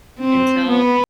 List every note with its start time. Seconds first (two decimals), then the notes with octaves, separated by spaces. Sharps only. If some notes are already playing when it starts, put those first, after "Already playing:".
0.19 C4
0.68 B3